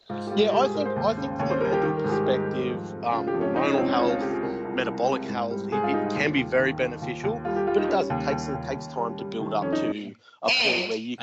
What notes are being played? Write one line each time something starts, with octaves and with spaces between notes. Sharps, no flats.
G#2 F4
G4
G3 F4
G#2 G4
G#4
G#2 A#4
C5
D#2
C#3
D#2 C#5
C5
G3 A#4
G4
D#3 G4
A#4
G#2 G#4
G4
G3 D#4
G#2
F3
F2
C#3 F4
G4
F2
C#4
C#2 D#4
C#4
C#2 C4
C#4
C#2 C#4
F4
C#2 G4
G#4
C2 A#4
C2
C2
C3
G#2
G3
G#2 G#4
F4
G3 D#4
F4
D#2
D#2
D#3
D#3
D#2 F4
D#2
G3 F4
G4
G3 F4
D#4
G3 C#4
D#2
D#2
D#2
D#2
G3
G3
D#3
F2 C#4
D#4